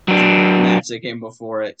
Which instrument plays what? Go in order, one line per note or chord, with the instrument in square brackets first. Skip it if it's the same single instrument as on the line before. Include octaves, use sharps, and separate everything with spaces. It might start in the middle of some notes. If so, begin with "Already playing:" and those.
[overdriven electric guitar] F#3 D4